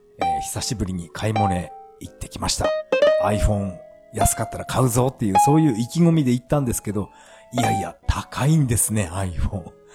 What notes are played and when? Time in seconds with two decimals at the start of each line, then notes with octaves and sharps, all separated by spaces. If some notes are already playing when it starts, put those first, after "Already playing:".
0.21 G5
1.36 G5
2.64 D#5
2.92 C5
3.02 D5
3.07 D#5
4.21 F5
5.35 G#5
7.58 F5
7.63 G5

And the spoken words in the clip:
えー、久しぶりに買い物へ行ってきました。iPhone 安かったら買うぞっていうそういう意気込みで行ったんですけど、いやいや、高いんですね、iPhone。